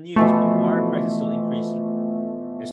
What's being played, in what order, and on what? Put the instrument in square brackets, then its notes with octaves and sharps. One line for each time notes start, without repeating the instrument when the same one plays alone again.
[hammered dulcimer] B2 E3 F3 [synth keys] A3